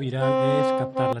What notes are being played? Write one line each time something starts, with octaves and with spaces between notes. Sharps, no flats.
C4
C4